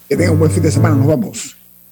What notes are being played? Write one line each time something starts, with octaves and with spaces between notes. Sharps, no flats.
G2
A2